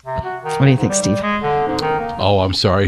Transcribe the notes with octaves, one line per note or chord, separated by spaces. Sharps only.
C3
F#4
D#3
C#3
G#2
G3
G3
G#3
D3
G#2
D#3
A#3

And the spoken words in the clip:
What do you think, Steve? Oh, I'm sorry.